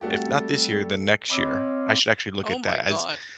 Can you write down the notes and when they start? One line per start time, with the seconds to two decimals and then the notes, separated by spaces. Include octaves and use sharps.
0.01 G3 A3 C4 F#4 G4 A4
1.30 C4 C#5 D#5 F5 B5 D6 E6